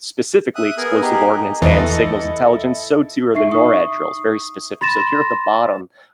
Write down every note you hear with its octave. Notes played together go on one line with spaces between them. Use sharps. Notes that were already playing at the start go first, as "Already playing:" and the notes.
E5 D#6 F#6
B3 G#4 A#4
D#4 G4 G#4
E2 E3 E4 A4 D#5
D#4 E5 C#6 C7
C#6 D#6
B5 C6 A6 A#6 E7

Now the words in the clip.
specifically explosive ordnance and signals intelligence. So too are the NORAD drills, very specific. So here at the bottom,